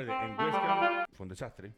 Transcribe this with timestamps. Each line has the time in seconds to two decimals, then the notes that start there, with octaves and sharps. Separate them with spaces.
0.09 C4
0.39 A3
0.53 G3
0.68 G3
0.81 F4